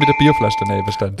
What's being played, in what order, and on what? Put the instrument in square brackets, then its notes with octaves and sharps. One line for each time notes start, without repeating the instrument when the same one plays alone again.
[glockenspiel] A5 C7 D7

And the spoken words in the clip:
mit der Bierflasche daneben stand.